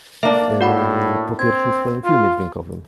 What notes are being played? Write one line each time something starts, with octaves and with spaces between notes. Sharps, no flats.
A#3 D4 E5
A2 F#4 F#5 B5
C4 G#6
F4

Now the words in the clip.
yy, po pierwszym swoim filmie dźwiękowym.